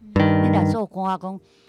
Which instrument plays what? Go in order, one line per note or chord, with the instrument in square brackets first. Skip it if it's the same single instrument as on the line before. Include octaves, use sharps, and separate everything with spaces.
[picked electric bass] G2 D#3